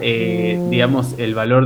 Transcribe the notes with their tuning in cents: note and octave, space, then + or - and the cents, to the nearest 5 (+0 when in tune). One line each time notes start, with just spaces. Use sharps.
F3 +10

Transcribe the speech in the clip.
eh, digamos, el valor